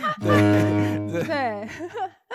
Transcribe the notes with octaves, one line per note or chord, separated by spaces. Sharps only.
G#2